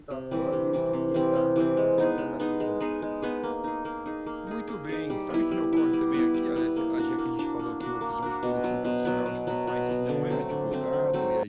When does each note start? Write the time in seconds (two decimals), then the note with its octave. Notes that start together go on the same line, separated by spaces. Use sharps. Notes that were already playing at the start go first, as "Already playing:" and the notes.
0.11 C3
0.31 E3 G3 C4
0.53 C3
0.73 E3 G3 C4
0.93 C3
1.14 E3 G3 C4
1.36 C3
1.56 E3 G3 C4
1.77 G#3
1.98 B3 D#4 G#4
2.18 G#3
2.40 B3 D#4 G#4
2.60 G#3
2.80 B3 D#4 G#4
3.02 G#3
3.22 B3 D#4 G#4
3.43 A#3
3.64 D#4 G#4
3.85 A#3
4.06 D#4 G#4
4.26 A#3
4.47 D#4 G#4
4.68 A#3
4.89 D#4 G#4
5.10 G3
5.30 B3 E4
5.51 G3
5.73 B3 E4
5.93 G3
6.14 B3 E4
6.34 G3
6.56 B3 E4
6.76 A#3
6.97 D4 F#4
7.18 A#3
7.39 D4 F#4
7.59 A#3
7.80 D4 F#4
8.01 A#3
8.22 D4 F#4
8.43 B2
8.64 F#3 B3
8.85 B2
9.05 F#3 B3
9.26 B2
9.47 F#3 B3
9.67 B2
9.89 F#3 B3
10.09 D3
10.30 F#3 A3 C4
10.50 D3
10.71 F#3 A3 C4
10.93 D3
11.14 F#3 A3 C4